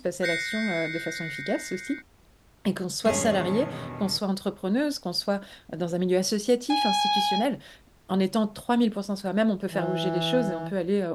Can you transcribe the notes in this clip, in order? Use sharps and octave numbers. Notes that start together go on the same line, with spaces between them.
F#6 G6 A#6 C7 C#7
E2 G2 B2 D#3 G#3 C#4 G#4
G#5
E3